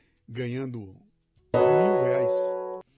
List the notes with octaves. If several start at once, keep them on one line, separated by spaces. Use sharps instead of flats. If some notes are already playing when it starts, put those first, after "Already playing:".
F#3 A4 B4 C#5 D#5